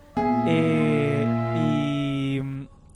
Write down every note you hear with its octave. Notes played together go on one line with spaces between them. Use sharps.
A#2 A#3 B3 F4 G#4 E5